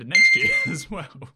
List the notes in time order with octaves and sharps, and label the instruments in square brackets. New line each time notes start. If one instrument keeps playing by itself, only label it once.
[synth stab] C7